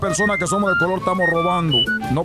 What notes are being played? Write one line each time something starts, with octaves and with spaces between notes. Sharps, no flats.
D#5
A#6
C7
D#6
F6
A#5
C#6
A#6
D6
F#7
F#6
G5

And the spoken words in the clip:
personas que somos de color estamos robando. No